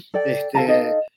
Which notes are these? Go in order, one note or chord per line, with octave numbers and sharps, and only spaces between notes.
A4 D5 G5
A4 F5 A5 A#5
D#4 A4 D#5 F5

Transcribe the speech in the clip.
este,